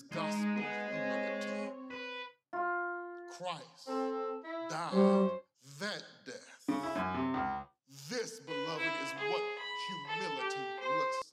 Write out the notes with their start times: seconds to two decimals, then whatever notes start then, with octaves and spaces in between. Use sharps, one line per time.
0.12 G#3 D#4
0.56 B3 G#4 D#5 F#5
0.89 C4 C#5
1.91 B4
2.53 F4
3.87 C4 A4
4.44 E4
4.91 F#2 G3 C5 C#5
6.68 C#3
6.83 E4
6.95 F#2
7.14 C3
7.34 C#2
8.48 B4
8.77 E4
9.18 G#4
9.59 B5
10.07 A4
10.39 G4
10.80 C5